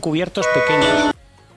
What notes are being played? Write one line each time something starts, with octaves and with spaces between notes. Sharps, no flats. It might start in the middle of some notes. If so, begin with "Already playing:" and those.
B4 D#5 C#6
A5
D4 D#4 G#4 E5